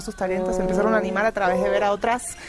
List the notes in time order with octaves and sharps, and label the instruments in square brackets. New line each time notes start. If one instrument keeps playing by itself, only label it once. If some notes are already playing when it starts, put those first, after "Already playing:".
[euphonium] F#3
[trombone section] F2 A3
F#4 B4 C5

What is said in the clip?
sus talentos, empezaron a animar a través de ver a otras